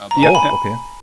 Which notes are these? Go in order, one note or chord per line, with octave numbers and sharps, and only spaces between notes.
A#5
G#5
B5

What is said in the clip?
Aber ja, oh, okay.